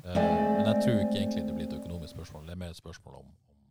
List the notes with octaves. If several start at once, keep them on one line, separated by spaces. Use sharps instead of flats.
G#3 A3 C4 D5 G#5